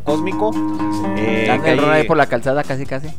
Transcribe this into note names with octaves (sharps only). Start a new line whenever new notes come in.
G#2
G#2
G#2
G#2
G3
G3
G#2